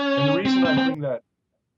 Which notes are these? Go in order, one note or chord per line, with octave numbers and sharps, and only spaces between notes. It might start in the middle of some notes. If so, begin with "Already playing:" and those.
Already playing: C#4
C4
C4
C4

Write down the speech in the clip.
And the reason I bring that,